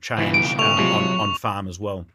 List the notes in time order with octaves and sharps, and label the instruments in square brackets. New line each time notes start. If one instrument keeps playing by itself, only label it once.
[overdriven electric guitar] C#2 B2 [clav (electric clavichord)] E3
[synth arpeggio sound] D7
[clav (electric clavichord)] A3 [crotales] C#6 F7
[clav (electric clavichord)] C3 F3 G#3 [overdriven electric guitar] F#3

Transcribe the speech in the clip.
change um, on on farm as well.